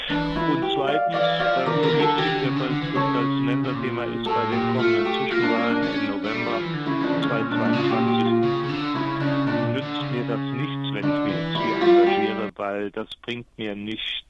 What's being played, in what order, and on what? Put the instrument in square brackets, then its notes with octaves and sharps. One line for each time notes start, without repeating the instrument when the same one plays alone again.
[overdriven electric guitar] E3 [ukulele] D4
[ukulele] E4
G4
D5 F5
[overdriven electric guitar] E3 [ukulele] D5 F5
[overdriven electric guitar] F3 [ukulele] D5 F5
[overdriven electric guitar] E3 [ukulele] A#4 D5
[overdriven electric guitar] D3
[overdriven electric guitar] E3 [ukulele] A#4
[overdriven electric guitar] D3
[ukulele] A4
[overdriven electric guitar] E3 [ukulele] G4
[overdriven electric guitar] D3
C#3
D3
D3
E3
D3
[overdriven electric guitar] C#3 [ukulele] A4 C#5
[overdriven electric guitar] C#3
A#2
[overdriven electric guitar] A2 [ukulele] A4
[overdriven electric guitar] A#2 [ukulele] G4
[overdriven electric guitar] A3 [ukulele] F4
[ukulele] G4
[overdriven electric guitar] A#3 [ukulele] F4
[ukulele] D4
C#4
D4
[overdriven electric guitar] C#4
A3
G3
F3
E3
D3
[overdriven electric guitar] C#3 [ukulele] E4
[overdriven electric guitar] F3 [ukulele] D4
[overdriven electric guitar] E3
[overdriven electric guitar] D3 [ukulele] C#4
[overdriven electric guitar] C#3
[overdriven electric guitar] A#2 [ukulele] C#4
[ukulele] D4
[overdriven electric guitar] A#2
[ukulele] D4
[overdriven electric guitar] C#3 [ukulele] F4
[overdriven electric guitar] A#2 [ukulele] G4
[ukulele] G4
F4
[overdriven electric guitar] C#3
C#3
D3
[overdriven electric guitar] C#3 [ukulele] E4
[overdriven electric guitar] C#3 [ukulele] D4
[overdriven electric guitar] A#2 [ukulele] D4
[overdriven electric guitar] D3
C#3
[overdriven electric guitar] D3 [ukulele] D4
[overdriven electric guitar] E3
[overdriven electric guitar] G3 [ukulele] E4
[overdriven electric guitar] F3
[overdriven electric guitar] G3 [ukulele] F4
[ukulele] G4